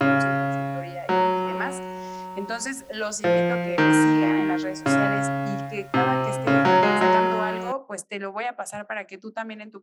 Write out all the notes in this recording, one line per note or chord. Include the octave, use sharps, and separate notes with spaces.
C#3
F#3
F3
D#3
C#3
C3
C#3
F#3
G#3
F#3